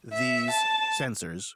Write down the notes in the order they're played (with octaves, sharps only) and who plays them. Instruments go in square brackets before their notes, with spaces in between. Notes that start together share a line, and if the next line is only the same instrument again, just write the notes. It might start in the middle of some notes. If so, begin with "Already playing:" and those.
[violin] E5
A5